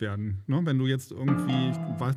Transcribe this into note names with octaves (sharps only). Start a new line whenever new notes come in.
F3 G#3 D4
E3 F5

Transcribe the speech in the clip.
werden. Ne? Wenn du jetzt irgendwie, ich weiß,